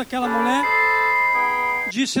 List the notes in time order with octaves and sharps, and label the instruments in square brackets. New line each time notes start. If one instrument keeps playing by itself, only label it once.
[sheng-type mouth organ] C#4 G4 A4 [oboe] D4 [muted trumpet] B5
[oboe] A4 [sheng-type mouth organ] C5 D#5 [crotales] C7
[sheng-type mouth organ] B3 D#4 G5 [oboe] G#4